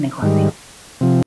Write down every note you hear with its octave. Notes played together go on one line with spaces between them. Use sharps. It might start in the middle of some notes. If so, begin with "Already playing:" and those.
G#2 D#3 G3
C3 F3